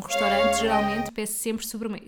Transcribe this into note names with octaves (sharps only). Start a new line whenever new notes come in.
C#2 C#3 G#3 C#5 F5
D#5 G5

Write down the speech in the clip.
restaurante geralmente peço sempre sobremesa.